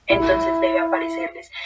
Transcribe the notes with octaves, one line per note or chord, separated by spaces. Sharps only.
E4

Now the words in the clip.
Entonces debe aparecerles